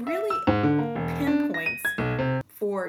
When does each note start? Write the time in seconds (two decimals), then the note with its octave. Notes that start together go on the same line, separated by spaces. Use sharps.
0.07 E5
0.30 E6
0.47 G#2
0.63 D3
0.78 A#3
0.95 E1
1.27 D4
1.54 A#6
1.66 D#7
1.85 G#6
1.98 B1
2.19 C3